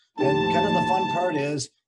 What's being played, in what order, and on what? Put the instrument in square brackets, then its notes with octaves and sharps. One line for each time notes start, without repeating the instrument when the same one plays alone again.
[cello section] D#2 A2 F3 [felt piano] D#4 G4 [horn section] A5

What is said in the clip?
And kind of the fun part is